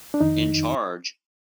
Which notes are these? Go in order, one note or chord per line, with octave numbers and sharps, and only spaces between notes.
D4
F2 D#3 D#4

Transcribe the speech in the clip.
in charge,